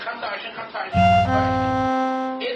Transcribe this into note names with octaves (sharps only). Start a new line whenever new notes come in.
A1 F#2 F#3 F5
C4